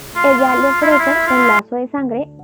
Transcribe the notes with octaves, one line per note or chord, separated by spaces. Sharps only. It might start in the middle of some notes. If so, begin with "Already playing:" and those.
F4
F4
E4
F4
E4
F4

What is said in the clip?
ella le ofrece un lazo de sangre